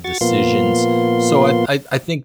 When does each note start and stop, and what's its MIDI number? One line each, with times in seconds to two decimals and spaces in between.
0.04 0.18 66
0.04 0.18 85
0.04 0.18 93
0.21 1.65 46
0.21 1.65 53
0.21 1.65 58
0.21 1.65 59
0.21 1.65 65
0.21 1.65 84